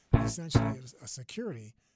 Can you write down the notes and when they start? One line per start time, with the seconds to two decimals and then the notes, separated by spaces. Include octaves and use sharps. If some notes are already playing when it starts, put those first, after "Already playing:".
0.13 A1 A2 A3 C#4
0.54 A1 A2 A3 C#4